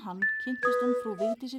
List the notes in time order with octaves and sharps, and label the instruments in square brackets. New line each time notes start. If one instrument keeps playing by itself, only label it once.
[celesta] A6
[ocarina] B4 [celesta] D#6 G#6
[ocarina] E5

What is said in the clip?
hann kynntist hún frú Vigdísi